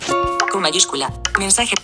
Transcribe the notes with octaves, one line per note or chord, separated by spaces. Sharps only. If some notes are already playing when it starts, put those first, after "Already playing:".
F4 C#5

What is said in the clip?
Con mayúscula. Mensaje.